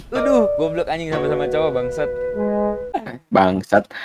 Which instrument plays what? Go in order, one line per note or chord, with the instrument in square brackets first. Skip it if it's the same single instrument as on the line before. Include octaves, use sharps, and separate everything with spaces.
[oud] A#4 D5 D#5
[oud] D#2 F#4 C#5 [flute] B4
[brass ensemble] G#3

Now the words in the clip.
Waduh, goblok anjing sama-sama cowok bangsat. Bangsat.